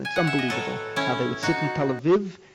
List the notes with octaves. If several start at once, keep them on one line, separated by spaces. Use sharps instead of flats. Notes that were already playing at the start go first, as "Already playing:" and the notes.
G#5
F#5
E5
D#5
A2 F#3 B3 A4 C#5
C#4 E4
D#4 F#4